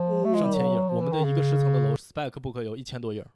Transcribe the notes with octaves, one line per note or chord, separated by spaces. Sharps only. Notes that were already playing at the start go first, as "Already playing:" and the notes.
Already playing: F3
A3
G#3
G3
F#3
F3
E3
D#3
C#3